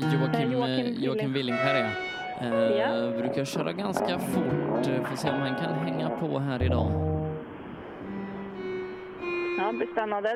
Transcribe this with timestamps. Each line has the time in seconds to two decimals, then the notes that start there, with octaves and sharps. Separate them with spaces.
0.02 D#3
1.50 F#4 E5
1.87 F#5
2.52 C#5
3.98 G#4
4.14 F#3 A#3
4.32 A#3 B3 C#4 E4 B4 F5
4.49 D3 A3 D#4 F4 A#4
4.75 A#3 D#5 F5 G#5
5.27 G#4 C#5 F#5 G#5
6.61 F2 D#3
8.04 G3
8.52 F#4
9.20 F4